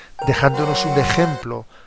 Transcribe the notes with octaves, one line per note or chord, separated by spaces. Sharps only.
A#4 G5
F#3 F#4 C5